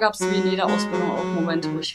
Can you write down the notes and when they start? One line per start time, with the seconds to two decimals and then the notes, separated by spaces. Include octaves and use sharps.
0.21 F#3
0.67 G#3
0.92 F#3
1.15 F#3
1.63 D#3